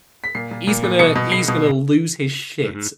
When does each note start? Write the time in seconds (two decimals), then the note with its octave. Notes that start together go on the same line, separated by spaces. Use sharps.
0.24 B6
0.35 A#2 C7
0.51 A#2
0.67 A#2
0.83 A#2
0.99 B2 C#7
1.16 B2
1.32 B2 C7
1.48 B2